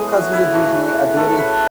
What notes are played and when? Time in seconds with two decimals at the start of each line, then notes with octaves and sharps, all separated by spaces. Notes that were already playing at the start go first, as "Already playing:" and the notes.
Already playing: A2 G#3 B3 G#4
0.12 F#4
0.32 E4
0.53 C#3 E3 A3 E4 F#4
1.16 A2 F#3 A3 A4
1.37 B4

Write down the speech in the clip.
Cazuza diz, né? A dor e,